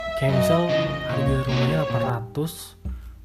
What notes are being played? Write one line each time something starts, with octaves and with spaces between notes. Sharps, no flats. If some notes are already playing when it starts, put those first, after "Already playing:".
Already playing: E5
F#2 D#5
C#3 E3 D#5
A#2 C#5
A#3 D#4 F#4
A#2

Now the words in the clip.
kayak misal harga rumahnya 800